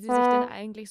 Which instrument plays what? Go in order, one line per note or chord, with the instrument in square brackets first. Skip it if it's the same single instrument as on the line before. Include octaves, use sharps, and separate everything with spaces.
[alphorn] B3